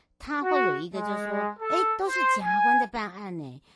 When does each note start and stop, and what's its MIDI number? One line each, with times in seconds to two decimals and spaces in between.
0.42 0.77 66
0.93 1.48 56
1.60 1.94 69
2.07 2.33 72
2.42 2.80 80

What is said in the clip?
他会有一个，就是说，哎，都是检察官在办案呢。